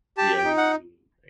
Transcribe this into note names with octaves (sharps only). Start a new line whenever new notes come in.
G4 A5
G5
D#4
F#5